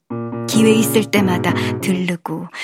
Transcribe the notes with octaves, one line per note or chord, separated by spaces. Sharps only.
A#2
A#2
A#2 C#3
G#2 B2
G#2 B2
C#3 F3